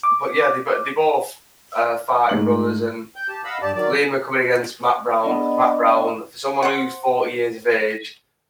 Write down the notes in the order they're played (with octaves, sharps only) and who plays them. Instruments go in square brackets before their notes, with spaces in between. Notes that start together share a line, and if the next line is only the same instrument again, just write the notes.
[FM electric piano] D6
[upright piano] G#2 A3 F#7
[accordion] G5 G6
G4 A5
D#5 F5 F#5 B5 E6
G2 G4 D5 A5
D#3 F#3 D5
[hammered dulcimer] B3 D4 D#5
[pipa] C5 F#5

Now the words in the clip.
but yeah, they they both uh, fighting brothers, and Lima coming against Matt Brown. Matt Brown, for someone who's forty years of age,